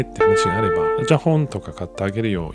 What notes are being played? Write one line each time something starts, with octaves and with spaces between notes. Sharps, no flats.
A4